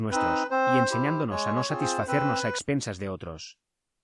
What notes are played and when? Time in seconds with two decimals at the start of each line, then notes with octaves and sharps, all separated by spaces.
0.11 C4 D#4 B4
0.50 C4 C5
0.91 E4 G4
1.30 G#3 C#5
1.56 C#5
1.69 C4 F4 G#4
1.81 C5
2.08 C4 B4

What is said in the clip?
nuestros, y enseñándonos a no satisfacernos a expensas de otros.